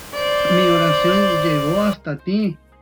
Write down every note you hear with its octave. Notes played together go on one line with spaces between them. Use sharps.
C5 D5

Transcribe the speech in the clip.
mi oración llegó hasta ti